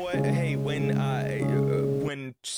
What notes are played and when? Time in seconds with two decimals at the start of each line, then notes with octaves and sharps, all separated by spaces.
0.13 C#3 G#3 C#4 G#4
0.75 C#3 G#3 C#4 G#4
1.39 C#3 G#3 C#4 G#4